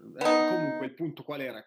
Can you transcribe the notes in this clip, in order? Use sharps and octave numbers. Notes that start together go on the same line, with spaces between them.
B3 D#4